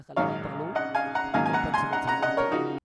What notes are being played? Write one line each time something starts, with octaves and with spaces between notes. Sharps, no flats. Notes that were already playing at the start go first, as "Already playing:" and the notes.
A#1 G#2 D#3 F#3 C#5 F5
D#5 F#5
F5 G#5
F#5 A#5
G#2 D#3 F#3 A#3 F5 G#5
G#5
F#5 A#5
G#5 C6
F#5 A#5
F#5 A#5
D#5 F#5
A#4 C#5
C#3 F3 D#4 F#4